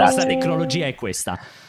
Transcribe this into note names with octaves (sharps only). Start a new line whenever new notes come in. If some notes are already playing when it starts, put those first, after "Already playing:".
Already playing: C4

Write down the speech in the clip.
nostra tecnologia è questa.